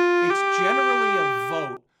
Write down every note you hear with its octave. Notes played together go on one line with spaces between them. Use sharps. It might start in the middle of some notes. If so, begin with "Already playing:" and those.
Already playing: F4
G4